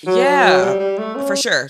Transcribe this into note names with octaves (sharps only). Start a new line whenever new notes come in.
F#3
F#3
F#3
G3
G3
A3
C#4